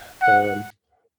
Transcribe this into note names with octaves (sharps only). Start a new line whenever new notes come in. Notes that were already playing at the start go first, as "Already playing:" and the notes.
F#5